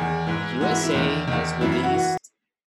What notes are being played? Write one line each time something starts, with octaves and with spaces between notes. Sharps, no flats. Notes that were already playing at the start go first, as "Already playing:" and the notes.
Already playing: E2 D#3 G#4
G#2 E3
G#2 E3 F#4
E4
E4
E2 D#3
E2 D#3
F#2 E3 E4
E4
F#4
E3 F#4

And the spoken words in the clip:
USA has released,